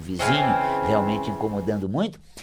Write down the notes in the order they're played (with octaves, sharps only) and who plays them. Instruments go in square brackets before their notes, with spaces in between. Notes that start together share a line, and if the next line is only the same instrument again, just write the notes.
[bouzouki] C#3 E3 C4